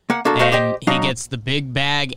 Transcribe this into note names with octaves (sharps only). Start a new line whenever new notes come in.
A#3 F#5
A#3 D4 F#4 A4
A3 F#4 C5 D#5 F5
G4 C5 D#5 G5
F#3 D4 D#4 F5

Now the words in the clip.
and he gets the big bag.